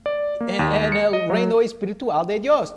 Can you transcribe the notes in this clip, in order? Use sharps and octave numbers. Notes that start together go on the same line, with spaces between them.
D5
A#3
D#2
C#7
D#5
F#3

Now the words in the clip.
en, el reino espiritual de Dios.